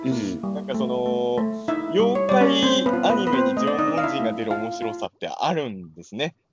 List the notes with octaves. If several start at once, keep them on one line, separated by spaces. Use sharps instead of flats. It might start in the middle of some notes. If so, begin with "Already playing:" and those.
Already playing: E4 E5
A#3
G3
A3
A3
A3
D#4 E4 E5
G3
C#5
G3 D5
C#4 C#5
C4 C5
B3 B4
F4
B3 B4
F4 B4
C4 C5
A3 D#5
D5
D#4 D#5
D4
F5
E4 E5
A3
F4 F5
F4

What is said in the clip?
うん。なんかその、妖怪アニメに縄文人が出る面白さってあるんですね。